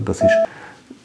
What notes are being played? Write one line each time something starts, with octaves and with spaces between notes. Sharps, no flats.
A3 E5